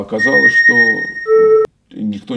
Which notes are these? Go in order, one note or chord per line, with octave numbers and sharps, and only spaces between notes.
A#6
A4